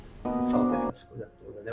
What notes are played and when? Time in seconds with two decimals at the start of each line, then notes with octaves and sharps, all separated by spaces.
0.25 B2 D#3 B3 D#5
0.53 D4 C5
0.69 E3 A#3 F#4 G#5